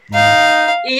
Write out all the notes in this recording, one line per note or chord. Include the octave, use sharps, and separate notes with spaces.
D#4 F5